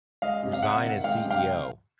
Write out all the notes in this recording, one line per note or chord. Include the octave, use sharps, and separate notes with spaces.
G#3 D#5 F5
C3
F5
C3 E5 F#5
D#3
G#3 F5 G5
C3
F5 G5
C3